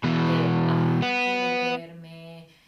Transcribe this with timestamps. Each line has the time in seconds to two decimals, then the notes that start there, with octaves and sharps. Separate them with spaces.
0.04 B2 E3
1.02 B3